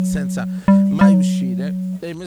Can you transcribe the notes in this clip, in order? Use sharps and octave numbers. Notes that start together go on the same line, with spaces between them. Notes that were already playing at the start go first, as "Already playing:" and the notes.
Already playing: F#3
G3
G3
F#3